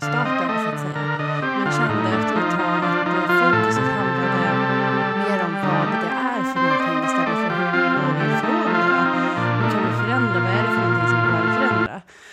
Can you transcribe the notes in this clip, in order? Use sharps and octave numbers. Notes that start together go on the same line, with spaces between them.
D3 F5
C4 D#5
A3 D#5
D3
D3 A#4
D3 D#5
C4 G4
D3 F4
A2 D#4
A3 D4
F3 D#4
F3 D#4
F3 D4
F3 D#4
F3 F4
A2 A4
C3 A4
C3
G3
C3
G3
G3
G3
G3
D3 D#4
A3
G4
C4
C4
C4 C5
D5
C4 D#5
C4 D#5
A3 D5
F3 G4
C4 F4
D3
A3 G4
A3 D#4
F3
F4
C4
D#4
F3
A#2 D4
A3 D4
D#4
A#2
F4
A#2
A#2
A3
A#2
A#2
A2
A3
A2